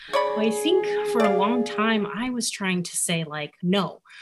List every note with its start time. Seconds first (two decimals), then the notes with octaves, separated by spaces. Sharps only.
0.13 G#4 C#5 D5 B5
1.20 D5 F5